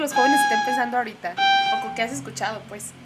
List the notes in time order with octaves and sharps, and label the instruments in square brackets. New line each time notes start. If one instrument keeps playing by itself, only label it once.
[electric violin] G#5
G5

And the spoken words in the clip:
los jóvenes estén pensando ahorita? ¿O con qué has escuchado, pues?